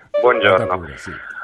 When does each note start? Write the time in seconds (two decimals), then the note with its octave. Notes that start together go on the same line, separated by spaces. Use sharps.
0.14 D5
0.24 G#4
0.34 C#5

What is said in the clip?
Buongiorno. Vada pure, sì.